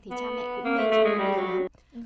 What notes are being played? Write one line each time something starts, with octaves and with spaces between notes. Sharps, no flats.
B3
A#3
A3
A3
G#3
G3
F#3